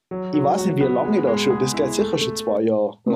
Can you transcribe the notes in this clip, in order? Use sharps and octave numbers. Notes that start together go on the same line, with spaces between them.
F#3
F#3
F#4
B3
G#3
G#3
G#4
E4
A3
A3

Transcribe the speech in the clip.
ich weiß nicht, wie lange ich da schon, das geht sicher schon zwei Jahre oder